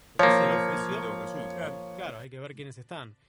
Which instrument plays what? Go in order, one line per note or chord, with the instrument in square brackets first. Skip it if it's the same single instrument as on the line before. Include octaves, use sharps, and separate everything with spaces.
[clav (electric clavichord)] F3 A#3 [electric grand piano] C#5